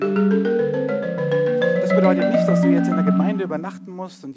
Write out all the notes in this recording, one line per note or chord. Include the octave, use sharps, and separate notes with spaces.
G3 G4
G3 G#4
C#4 A4
A#3 A#4
D3 B4
C4 C5
G#3 C#5
F3 C5
D3 B4
D4 B4
A#3 B4
F3 C5
F#3 C#5
F#3 C#5
C#4 D5
A#3 D5
F3 D#5
F3
C#4
A#3
F#3
F#3
C4